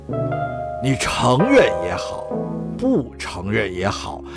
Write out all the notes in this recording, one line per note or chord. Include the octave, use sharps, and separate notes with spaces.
B2 D3 E5
D#5 F5
B4 C5 D5 D#5 G5 B5
E3 A3 B3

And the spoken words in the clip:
你承认也好，不承认也好，